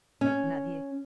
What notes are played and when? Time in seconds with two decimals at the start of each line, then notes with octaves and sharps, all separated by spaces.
0.21 C#4